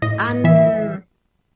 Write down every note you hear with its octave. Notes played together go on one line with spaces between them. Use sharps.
A2 D#5
E3 E5